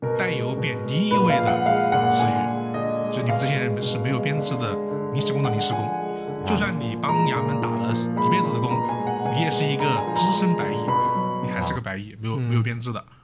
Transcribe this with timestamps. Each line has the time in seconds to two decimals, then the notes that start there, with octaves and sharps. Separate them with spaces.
0.02 B2 A#4
0.30 G#3
0.57 B2
0.84 G#3
1.11 A#2 B4
1.30 F5
1.39 F3
1.47 F#5
1.66 G#3 F5
1.92 A#2 F#5
2.19 D3 G#5
2.48 G#3
2.74 D3 D#5
3.01 G#3
3.28 B2 F5
3.55 G#3
3.82 B2
4.10 G#3
4.37 D3
4.64 G#3
4.91 D3
5.18 G#3
5.45 D3 F#5
5.72 F3 G#5
6.00 G#3
6.27 D3
6.55 A#2
6.81 F3
7.09 G#3 A#5
7.35 A#2
7.62 A#2
7.89 F3
8.16 G#3 B5
8.43 A#2 B5
8.71 B2 A#5
8.89 G#5
8.98 G#3
9.07 F#5
9.25 B2 G#5
9.52 G#3
9.79 D3 A#5
9.97 G#5
10.07 F3
10.16 A#5
10.34 G#3
10.60 D3
10.88 B2 B5
11.15 F#3
11.43 B2